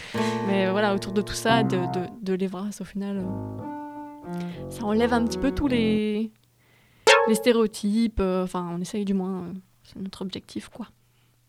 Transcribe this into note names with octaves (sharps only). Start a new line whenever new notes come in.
A#2 A3
C2
G#1
D4
F3
F#1
E2
F#3
F1
A4 A#4 C5 C#5 G#5 A5